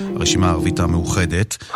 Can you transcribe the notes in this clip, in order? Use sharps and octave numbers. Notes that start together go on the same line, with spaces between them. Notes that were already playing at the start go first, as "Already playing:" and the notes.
Already playing: G3
F3
F3
D#3
F3
D#3
F3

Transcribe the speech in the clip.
הרשימה הערבית המאוחדת,